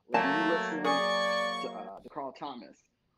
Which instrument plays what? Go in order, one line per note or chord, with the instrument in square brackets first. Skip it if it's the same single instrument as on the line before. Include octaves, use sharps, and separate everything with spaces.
[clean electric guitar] F#3 A#3 [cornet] A3 [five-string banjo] A5
[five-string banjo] G#4 [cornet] D5 [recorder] C#6